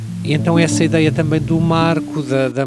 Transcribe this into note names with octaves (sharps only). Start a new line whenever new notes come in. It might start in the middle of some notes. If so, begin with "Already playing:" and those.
Already playing: A2
F3
A2
A2
D4
A2
C2
C3
C2
C2
G3
C2
D4